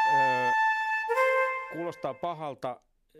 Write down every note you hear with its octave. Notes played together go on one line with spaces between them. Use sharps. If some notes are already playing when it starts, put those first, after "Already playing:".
Already playing: A5
A#4
C5